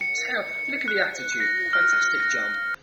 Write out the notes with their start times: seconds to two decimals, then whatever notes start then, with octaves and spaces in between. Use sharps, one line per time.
0.01 C#7
0.88 F#6
1.40 A#6
1.73 F6
2.20 A#6